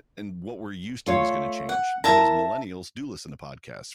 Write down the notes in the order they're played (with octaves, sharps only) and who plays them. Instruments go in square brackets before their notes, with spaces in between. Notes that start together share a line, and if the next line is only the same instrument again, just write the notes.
[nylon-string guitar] A3 F4 C#5
[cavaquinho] F#5
[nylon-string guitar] E4 A#4 [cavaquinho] E5 A5 A#5